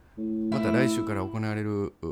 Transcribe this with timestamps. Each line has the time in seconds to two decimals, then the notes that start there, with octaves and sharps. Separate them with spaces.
0.17 A2
0.52 E4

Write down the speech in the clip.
また来週から行われる